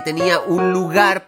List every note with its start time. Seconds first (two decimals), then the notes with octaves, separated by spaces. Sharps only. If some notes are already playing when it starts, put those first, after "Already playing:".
Already playing: D#5 F#5
0.20 C#5 F5
0.58 F#4 A#4
0.96 F4